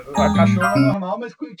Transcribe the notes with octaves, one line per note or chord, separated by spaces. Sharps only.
E2 G#3 G5 G#5 A#5 D#6
A2 G3 D6
F5 B5 C6 D#6 F6 G6
C3 C#4 E6 F6